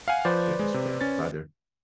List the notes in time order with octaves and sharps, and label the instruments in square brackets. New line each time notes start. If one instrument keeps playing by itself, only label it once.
[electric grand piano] F5 F#5 G#5
[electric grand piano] F3 [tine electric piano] B4 C5 D5
[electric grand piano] G#3
C3
C#4 A6